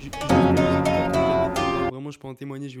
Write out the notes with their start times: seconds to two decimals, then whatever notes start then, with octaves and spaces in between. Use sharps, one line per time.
0.13 C#4
0.21 D4
0.29 F#1 F2 C#3 F#3 C#4 D#4
0.57 D#4 F4
0.85 D#4 F4
1.14 E4 F#4
1.56 F4 G4